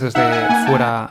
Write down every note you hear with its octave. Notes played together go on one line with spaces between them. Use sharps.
D#4 E5 F#5
F#5 G#5
A#3 F#5 G#5
G5 A5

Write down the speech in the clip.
desde fuera